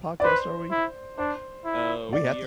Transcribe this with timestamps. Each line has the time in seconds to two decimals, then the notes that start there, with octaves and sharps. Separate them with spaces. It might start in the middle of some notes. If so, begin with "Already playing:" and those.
0.20 D5
0.23 B4 C5
0.71 E4
1.18 D4 C5
1.65 E4
2.13 D5